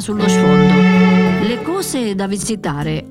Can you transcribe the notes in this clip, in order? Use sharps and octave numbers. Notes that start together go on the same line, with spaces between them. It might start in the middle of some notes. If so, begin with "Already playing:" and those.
F#3 A4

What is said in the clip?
sullo sfondo. Le cose da visitare,